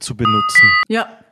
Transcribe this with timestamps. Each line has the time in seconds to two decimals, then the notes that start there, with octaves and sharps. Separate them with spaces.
0.25 D#6
0.55 B6